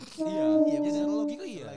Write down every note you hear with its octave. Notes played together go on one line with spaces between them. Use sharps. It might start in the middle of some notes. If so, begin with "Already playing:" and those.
D#4
D4